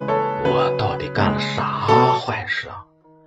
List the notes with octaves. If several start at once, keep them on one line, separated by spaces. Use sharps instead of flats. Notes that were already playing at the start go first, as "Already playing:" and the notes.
Already playing: C#3 E3 G#3 B4
A4 C#5
C#3 F#3 B4
C#3 G#3
B2 F#3 A4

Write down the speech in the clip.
我到底干了啥坏事啊？